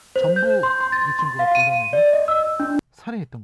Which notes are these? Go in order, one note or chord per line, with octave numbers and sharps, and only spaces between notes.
C5
G6
C6
C6
A6
C6
F5
D#7
D5
D#5
E6
D4